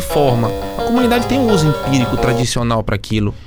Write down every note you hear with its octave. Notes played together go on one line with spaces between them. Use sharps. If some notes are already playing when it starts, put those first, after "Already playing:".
Already playing: C#5
E3
G2
G2
G2
A#3
G3 B4
G#2 G4
G#4
G#2
G3 A#4
G3
C#5
G#2
G3 C#5
A#2
C#5